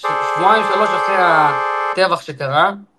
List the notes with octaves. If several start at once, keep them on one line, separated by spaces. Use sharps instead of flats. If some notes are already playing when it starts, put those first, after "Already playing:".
G#4 A4 C5 D5